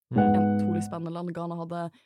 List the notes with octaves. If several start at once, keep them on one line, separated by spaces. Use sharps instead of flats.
G#2 G#3 B3 F#5